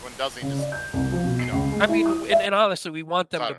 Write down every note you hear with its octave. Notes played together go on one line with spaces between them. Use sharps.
C#3
D5
G6
C2
F3
B2
C7
C#2
G#3
E4
D#6
E5